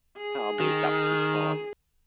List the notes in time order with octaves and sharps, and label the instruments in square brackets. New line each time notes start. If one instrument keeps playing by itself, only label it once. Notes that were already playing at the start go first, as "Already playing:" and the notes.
[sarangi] G#4
[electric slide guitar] D#3